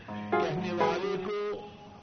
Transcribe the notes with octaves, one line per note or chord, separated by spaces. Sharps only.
G#2
F#3 F4 G#4
G#2
F#3 G#4 B4
F#3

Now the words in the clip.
کہنے والے کو